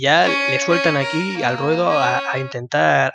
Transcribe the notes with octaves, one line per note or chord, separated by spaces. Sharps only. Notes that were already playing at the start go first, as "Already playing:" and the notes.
C#4
C#4
A#4
A#3
C#4